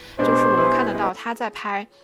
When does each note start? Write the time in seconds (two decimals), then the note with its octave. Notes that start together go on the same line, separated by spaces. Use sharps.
0.19 B2 G#3 B3 D4 G4 C5
0.57 G3 B3 E4 G#4 B4
0.95 G#3